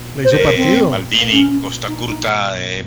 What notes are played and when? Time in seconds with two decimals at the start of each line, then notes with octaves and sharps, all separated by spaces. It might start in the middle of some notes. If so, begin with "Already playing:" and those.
0.24 C5
0.38 A#4
0.55 C4
1.16 A#3
1.31 C#4
1.87 D#4
2.08 D#4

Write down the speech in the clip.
Le hizo partido. Maldini, Costa Curta,